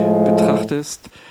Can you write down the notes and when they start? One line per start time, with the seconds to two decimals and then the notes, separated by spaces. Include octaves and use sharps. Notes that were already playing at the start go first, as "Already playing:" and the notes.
Already playing: A2 F3 G#3